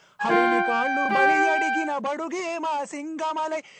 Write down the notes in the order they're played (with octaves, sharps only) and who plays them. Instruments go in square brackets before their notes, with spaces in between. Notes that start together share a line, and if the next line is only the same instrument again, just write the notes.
[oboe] G#5
[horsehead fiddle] F4 [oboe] G5
[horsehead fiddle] G4 [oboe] G5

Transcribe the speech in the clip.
హరిని కాళ్ళు బలి అడిగిన బడుగే మా సింగమలై.